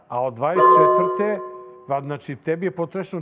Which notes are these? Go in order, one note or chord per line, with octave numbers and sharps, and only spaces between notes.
F#4 A4 B4 D#5 C6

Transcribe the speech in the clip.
a od 24. Znači, tebi je potrošeno